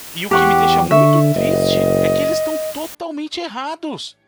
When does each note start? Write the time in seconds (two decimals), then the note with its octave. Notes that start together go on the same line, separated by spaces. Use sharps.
0.31 E2 G4 F#5 C#6
0.91 D3 E5 C#6
1.36 F#1 D#5